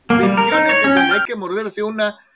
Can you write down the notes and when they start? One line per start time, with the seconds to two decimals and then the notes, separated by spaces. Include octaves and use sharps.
0.10 A#3
0.23 G3
0.37 A#4
0.52 D#4
0.69 C#5
0.84 C#4
0.97 G5
1.11 F6